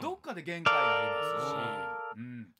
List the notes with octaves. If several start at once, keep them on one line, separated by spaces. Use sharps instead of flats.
A4 A#4 D5 F5